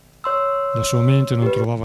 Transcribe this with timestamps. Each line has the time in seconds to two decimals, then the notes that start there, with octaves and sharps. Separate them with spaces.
0.24 C#5 C6 E6
1.42 G4 B4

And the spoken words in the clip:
La sua mente non trovava